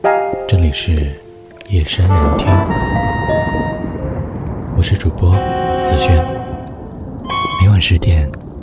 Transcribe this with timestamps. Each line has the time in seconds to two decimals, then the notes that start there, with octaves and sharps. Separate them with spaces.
0.04 G4 D#5 F5 G#5 A#5
2.09 D4 A4
2.47 E4 A5
2.70 A#5
2.96 F5
3.28 E4 D#5
5.32 C4 F#4
7.26 C6 C#6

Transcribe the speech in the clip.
这里是夜深人听，我是主播子轩。每晚十点，